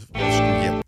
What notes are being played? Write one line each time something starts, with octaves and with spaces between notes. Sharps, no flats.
A1 A3 D4 G4